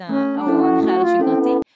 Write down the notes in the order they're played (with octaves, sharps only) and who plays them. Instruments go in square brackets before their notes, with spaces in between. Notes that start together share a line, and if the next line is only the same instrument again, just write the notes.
[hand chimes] A3 [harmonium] C#4
[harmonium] D4
[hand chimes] C#4 E4 A4
[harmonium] F#4
[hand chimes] A3 [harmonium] F#4
[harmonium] F4
[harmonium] C4 [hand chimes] C#4 E4 A4
[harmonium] B3